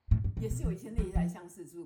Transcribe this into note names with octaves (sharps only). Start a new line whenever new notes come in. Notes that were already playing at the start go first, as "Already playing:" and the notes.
A2
G2
B2
B2
E3
G3
F3